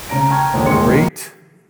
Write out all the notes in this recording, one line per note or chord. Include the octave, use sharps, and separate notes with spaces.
C#3 A#5 A#6 D7
G5 A5 A#5 C#6 F6 G#6
A#1 D#2 D3
D#2 C3 G#3 C6 C#7
C#2 B2 D#3 A#3